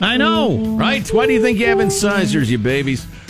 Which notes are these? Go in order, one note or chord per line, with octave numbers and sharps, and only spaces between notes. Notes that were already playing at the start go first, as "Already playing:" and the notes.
A3
A3
A4
G4
G#3